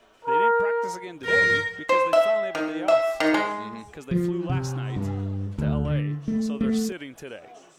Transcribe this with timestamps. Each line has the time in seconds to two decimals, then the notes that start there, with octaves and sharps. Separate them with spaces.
0.25 A#4
1.25 A#4
1.89 C5
2.13 E5
2.55 D#3
2.88 E5
3.20 D#3
3.34 G#3
4.11 F3
4.49 C3
4.96 G2
5.58 D2
5.85 D3
6.28 A3
6.61 A3